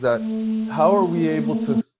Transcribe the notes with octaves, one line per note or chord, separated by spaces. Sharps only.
A3
A#3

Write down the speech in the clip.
that how are we able to